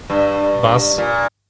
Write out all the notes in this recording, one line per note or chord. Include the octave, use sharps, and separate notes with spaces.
G2
A#2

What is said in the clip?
War es